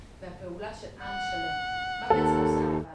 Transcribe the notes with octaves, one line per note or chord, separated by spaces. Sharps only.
F#5
D#2 A4